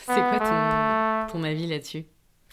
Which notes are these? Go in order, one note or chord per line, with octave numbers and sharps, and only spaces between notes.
B3
A3